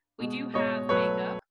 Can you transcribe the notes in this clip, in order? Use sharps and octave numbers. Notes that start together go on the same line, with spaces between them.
B2 G#3
B2 G#3 C#5 D#5
B2 F#3 A3 B4 C#5